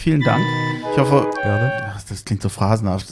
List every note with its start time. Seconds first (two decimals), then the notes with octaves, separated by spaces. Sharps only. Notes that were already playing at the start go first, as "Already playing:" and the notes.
0.21 B2 D#3 B5 A6
0.84 D#4 G#4 B4
1.35 C#5 G5